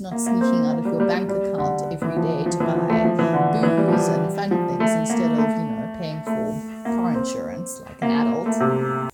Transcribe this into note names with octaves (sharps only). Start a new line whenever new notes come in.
A#3
A#3
C4
A#3
G3
G3
G3
G3
D3
E3
F3
F3
E3
F3
A3
F3
E3
D3
E3
G3
F3
G3
F3
A3
A#3
A3
A3
A#3
C4
A#3
A#3
A3
C3